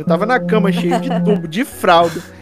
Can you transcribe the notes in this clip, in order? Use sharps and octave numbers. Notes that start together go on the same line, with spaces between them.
F3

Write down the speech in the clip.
Eu tava na cama cheio de tubo, de fralda.